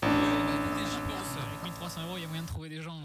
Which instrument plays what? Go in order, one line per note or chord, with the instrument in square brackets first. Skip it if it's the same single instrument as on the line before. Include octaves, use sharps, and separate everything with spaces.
[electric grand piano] A1 D4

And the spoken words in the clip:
Oui, bah écoutez, j'y pense. Avec 1300 euros, il y a moyen de trouver des gens.